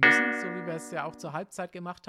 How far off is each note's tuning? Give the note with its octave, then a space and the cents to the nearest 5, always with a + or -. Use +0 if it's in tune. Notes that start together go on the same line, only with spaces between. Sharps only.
A#3 +40 D4 +0 F#4 -5